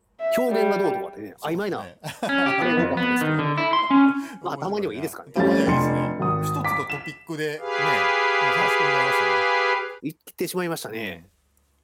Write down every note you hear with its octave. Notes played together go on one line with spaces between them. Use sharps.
E5
G3
C#4
G4
B3
F2
B3
D#3
D3
E4
C6
C#4
F2 G3 A3 C#4 A6
F1 D4 C6 C#7
G#1 D#6
D6 B6
E7
G4 G#4 B4 F5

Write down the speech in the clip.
表現がどうとかってね、曖昧な、あれが多かったですけども。まあ、 たまにはいいですかね。たまにはいいですね。一つのトピックでね、もう話し込んじゃいましたね。言ってしまいましたね。